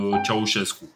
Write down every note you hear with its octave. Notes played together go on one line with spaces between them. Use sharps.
G5